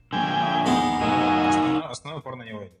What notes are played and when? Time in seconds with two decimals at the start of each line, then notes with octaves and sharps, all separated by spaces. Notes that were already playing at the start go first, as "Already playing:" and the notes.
0.13 D3 F3 A#3 G5 G#5
0.66 D#2 G#3 B3
1.01 F#2 D#4 A#4 C#5 D#5 G#5